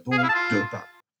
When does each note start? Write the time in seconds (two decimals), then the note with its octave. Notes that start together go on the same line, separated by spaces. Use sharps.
0.12 G#4
0.18 F5
0.23 E4
0.29 A5
0.35 F4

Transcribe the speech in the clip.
donc deux papes.